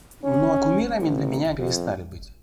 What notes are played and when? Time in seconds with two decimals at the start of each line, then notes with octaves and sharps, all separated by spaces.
0.24 C#4
0.99 A1
1.58 F2